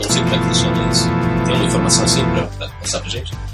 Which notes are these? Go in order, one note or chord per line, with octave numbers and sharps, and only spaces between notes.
B2 E3 F3 A3